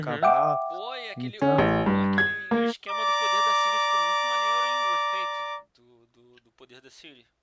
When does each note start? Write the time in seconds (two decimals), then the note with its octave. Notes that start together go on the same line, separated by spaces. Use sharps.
0.23 E5 F#5 G5 D6
1.41 C#4
1.58 A1
1.86 G2
2.18 G#6
2.51 A#3
2.90 D5 A#5 D6